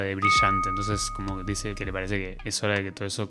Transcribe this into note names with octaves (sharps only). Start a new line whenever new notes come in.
D#6 C#7